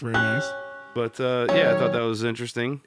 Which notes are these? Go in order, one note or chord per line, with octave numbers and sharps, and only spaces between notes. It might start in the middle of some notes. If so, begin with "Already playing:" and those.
C#4 G4 F#6
D#3 F#3 A3 C#4 C#5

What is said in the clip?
Very nice. But, uh, yeah, I thought that was interesting.